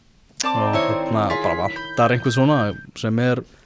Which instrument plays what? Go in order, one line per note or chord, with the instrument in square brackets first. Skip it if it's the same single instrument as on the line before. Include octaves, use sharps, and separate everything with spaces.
[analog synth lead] C4 [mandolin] D5 A5 D6
[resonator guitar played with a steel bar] D#3 E4 C#5
[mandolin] F4 G#4 [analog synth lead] B6
[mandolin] B5 [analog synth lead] G6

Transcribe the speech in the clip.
og hann bara vantar einhvern svona sem er